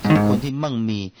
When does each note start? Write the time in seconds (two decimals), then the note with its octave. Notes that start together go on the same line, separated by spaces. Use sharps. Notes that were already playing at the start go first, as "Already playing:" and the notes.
0.05 G#2
0.10 D#3
0.15 G#2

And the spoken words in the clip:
คนที่มั่งมี